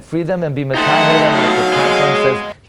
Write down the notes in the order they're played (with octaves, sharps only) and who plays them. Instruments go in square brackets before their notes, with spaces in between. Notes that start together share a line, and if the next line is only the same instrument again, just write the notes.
[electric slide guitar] A3 D#4 [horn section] G4 C5 F#5
[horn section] B2 F#3 F5
[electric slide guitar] G#4 D#5